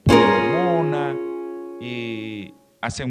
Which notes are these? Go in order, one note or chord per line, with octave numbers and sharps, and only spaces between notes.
C#4 F4 G#4 A#4